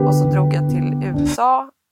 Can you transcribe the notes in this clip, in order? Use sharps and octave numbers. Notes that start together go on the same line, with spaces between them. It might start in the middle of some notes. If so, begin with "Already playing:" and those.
Already playing: D3 B3 G4 B4
D3
B3
D4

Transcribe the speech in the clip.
Och så drog jag till USA